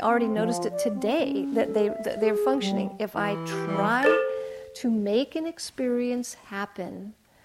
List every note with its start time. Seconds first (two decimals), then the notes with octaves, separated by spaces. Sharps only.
0.08 C4
0.35 F3
0.72 D5
0.95 C4
1.21 C#4
1.66 A4
1.87 E5
2.19 G#4
2.61 G3
3.15 E3
3.50 G4
3.67 E3 G3
4.03 A4 C5 A6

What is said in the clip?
already noticed it today that they, that they're functioning. If I try to make an experience happen,